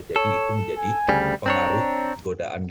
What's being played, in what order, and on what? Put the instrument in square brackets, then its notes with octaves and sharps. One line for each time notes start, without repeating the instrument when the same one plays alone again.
[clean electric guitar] A4 [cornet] C#5
[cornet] G#5
[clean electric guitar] D2 C#3 G3
[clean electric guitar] C4 D4 C#5 [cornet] A#5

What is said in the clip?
jadi itu menjadi pengaruh godaan